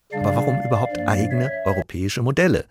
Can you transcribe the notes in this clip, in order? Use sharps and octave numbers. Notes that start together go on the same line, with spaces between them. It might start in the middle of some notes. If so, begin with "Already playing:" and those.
C#3 G3 D4 D5 F5
G2 F3 A#3
C#5 E5